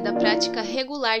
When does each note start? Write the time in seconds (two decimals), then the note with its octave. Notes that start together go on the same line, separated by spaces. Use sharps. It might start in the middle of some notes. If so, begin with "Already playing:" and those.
Already playing: E3 A#3 F4
0.15 E3 A#3 D4 F4